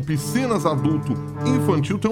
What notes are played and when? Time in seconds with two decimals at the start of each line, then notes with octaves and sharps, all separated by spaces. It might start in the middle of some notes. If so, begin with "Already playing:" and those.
0.12 G#2 D3
0.74 G#2
1.36 G#2 D3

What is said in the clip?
piscinas adulto infantil, tem